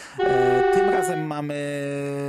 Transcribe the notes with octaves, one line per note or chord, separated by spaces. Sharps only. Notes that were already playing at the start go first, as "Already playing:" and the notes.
F#4 G4